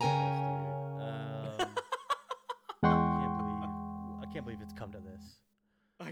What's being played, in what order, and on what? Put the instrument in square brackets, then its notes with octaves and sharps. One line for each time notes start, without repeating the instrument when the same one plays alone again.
[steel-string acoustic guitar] C#3 C#4 A#4 G5 G#5 A#5
[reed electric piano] E2 G#3 F#5 G5 C6 C#6